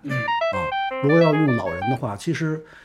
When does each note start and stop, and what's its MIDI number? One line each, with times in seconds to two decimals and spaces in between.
0.10 0.23 74
0.28 0.36 82
0.41 0.49 76
0.53 0.67 72
0.72 0.89 79
0.91 1.05 60
1.09 1.20 74
1.21 1.32 76
1.33 1.44 68
1.48 1.59 74
1.66 1.80 73
1.82 1.96 79